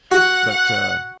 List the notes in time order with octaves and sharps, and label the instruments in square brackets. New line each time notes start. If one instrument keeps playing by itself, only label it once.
[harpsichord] F#4 [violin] F#5
[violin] F#5